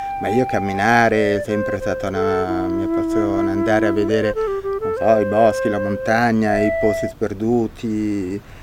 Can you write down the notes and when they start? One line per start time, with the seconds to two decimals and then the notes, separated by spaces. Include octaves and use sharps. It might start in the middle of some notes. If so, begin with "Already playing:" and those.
Already playing: G5
1.13 D5
1.48 C5
1.80 C5
2.13 A4
2.48 E4
4.09 D5
4.22 C5
4.35 A4
4.47 G4
4.63 G4
4.80 A4
4.97 C5
6.46 E5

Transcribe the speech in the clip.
Ma io camminare è sempre stata una mia passione, andare a vedere, non so, i boschi, la montagna, i posti sperduti.